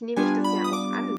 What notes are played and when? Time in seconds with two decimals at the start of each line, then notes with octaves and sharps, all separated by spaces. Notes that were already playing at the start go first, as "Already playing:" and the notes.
0.16 G3 B3 D4 F4 G#5
0.44 B5
0.64 D#6
0.73 D6